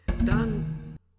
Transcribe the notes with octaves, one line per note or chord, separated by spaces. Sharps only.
F4
A#3
D#3